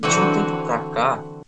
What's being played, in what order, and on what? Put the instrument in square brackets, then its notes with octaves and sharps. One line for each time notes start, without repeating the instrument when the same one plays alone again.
[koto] D3 E3 C4 F#4